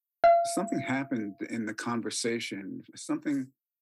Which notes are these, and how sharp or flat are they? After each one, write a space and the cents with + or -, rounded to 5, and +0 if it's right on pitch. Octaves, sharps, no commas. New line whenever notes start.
F5 -40